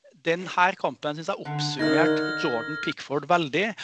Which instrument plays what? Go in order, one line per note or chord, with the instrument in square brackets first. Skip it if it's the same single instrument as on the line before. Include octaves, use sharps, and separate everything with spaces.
[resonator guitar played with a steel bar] D3
[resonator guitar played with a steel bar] D3 D#3 [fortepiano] D#4 A#4 E5 [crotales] F6 G#6 A#6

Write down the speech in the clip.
denne kampen synes jeg oppsummerte Jordan Pickford veldig.